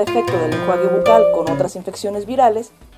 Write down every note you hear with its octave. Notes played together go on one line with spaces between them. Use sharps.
F4
B2
F3
D5
C#3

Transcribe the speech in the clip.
efecto del enjuague bucal con otras infecciones virales,